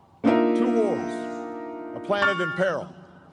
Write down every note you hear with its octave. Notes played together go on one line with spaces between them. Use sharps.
A#3 D4 D#4 F4 A#4 E5
C#6 F6 A6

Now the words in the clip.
Two wars, a planet in peril,